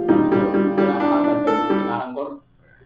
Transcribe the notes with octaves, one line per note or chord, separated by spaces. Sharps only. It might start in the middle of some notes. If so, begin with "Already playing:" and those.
Already playing: F4 G4
G3 D#4
G3
G3
G3
D4
D4
A4
G3